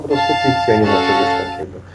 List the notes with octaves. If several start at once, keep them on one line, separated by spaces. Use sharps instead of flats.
F5 A5
C#4 F#4 A4 F5 A5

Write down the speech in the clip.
prostu fikcja, nie ma czegoś takiego.